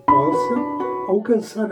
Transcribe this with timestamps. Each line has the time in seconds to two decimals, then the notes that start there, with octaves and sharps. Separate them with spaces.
0.08 D4 B5
0.32 F#4 B4
0.56 D4
0.80 F#4 B4